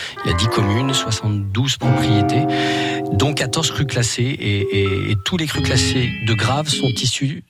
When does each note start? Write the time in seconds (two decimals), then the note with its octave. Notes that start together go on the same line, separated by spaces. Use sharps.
0.16 G4 A#5
0.30 D4 B5 C6
0.42 F3 B3 D5
0.58 C#5 G#5 A5 C#6
0.75 C4
0.88 A3 E5
1.81 A2 C3 D#4 G4 F5 F#5
4.61 G4
4.86 E6
5.55 F2 A2 D#3 C4 G#4 G#5
6.04 C#3 E3 G3
6.72 G3 B3 C#4 G#4